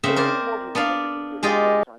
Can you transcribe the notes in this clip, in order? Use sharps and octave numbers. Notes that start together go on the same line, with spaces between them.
C#3 C4 E5
A#4 C5 D5
B3 D4 D5 F5
G#3 F4 G4 D5 D#5